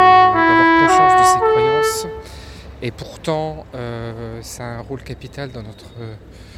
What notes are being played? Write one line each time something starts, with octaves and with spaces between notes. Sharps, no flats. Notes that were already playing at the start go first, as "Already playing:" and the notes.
Already playing: F#4
E4
F#4
A4